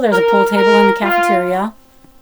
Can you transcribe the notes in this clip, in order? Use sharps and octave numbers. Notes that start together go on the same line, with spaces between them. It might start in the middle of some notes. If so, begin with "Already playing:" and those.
A#4
A#4
F4